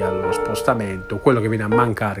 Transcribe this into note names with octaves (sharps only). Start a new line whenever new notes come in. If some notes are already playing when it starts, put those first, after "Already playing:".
Already playing: A4 A#4 D5
A#4
A4
A#4
A#4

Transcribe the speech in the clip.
allo spostamento, quello che viene a mancare